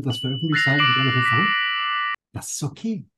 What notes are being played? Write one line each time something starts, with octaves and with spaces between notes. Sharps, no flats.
F#7
E6 F#6 A6 A#6 C7 F7
D6 C7 D7 E7 F#7
B6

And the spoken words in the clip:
das veröffentlichst, halten dich alle für verrückt. Das ist okay.